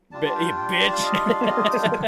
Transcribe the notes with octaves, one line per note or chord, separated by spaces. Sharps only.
G3 D4 F4 A5
A5
G5
G5
G5
A5
F5
D#5
F5
D#5
G5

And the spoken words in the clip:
Bi- yeah, bitch.